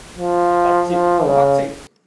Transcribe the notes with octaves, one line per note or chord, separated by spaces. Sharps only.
F3
F3
C#3